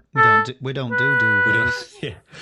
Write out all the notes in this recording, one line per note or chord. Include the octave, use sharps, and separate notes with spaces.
A4
B4